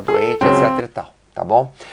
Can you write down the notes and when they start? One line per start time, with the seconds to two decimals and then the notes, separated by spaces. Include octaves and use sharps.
0.08 G#4
0.14 A4
0.41 C#2 C#3 F#3 C4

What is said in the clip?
doente, etc. e tal, tá bom?